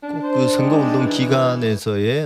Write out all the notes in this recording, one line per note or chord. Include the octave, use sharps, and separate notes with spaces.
D4
C5
G#3 D#4 G4
E3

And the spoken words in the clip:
꼭그 선거 운동 기간에서의